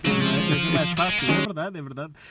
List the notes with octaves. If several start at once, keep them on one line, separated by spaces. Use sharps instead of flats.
C#3 F#3 G#3 C#4
F3
F#3
G#3
A#3
D#3 F#3 G#3 C#4 G#4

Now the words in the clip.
rápido, não é? Depois é mais fácil. É verdade, é verdade.